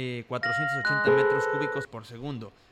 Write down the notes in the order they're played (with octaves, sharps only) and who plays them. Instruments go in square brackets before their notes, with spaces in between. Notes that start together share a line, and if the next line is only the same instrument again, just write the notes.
[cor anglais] F5 [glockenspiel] A#6 F#7
[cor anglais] G#3 [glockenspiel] F#6
[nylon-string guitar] G#4 B4 C5 [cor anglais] A4